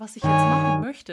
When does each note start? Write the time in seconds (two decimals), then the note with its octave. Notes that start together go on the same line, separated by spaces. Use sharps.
0.24 G2 D#3 C#5 G#5